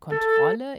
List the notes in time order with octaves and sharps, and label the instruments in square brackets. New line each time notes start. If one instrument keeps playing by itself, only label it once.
[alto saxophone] A4